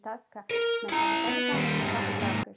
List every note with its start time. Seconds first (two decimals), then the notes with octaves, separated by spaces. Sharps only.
0.51 A#4
0.89 E4 A#5
1.27 B3
1.52 D#2 G3
1.82 G#2 G3
2.21 G#2 A#3